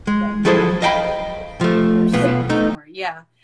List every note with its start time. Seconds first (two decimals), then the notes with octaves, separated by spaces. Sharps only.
0.07 G#3
0.45 F3 F#3 E4 G#4 A4 C5
0.82 D#5 F5 G5 A5 B5
1.61 F3 A3
2.13 B1 B2 B3 F4
2.49 A3 D#4